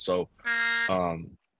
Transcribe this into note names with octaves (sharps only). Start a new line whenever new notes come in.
A#3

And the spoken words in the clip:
So um,